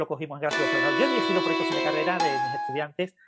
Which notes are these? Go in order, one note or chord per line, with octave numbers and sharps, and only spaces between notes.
E4 F#4 B4 D5
C5
G#5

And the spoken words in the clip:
lo cogimos en gráficos por Yo he dirigido proyectos fin de carrera de mis estudiantes